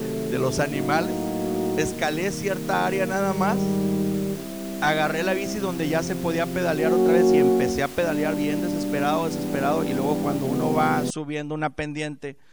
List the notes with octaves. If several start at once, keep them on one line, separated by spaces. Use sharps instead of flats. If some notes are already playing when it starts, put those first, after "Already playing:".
Already playing: C3 D#3 F#3 A3
A2 F#3 A#3 D#4 F#4
C3 D#3 G3 A#3
G#2 D#3 G3
G3 C4 E4
E2 C3 F3
F#3 A#3 C#4 F#4
B2 G3 A#3 D4
G#2 E3 G3 B3 D4
C3 F3 G#3 B3